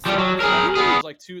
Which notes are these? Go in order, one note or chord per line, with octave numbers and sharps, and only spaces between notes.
F3 G3
F#3
G#4 A#4
B3 G#4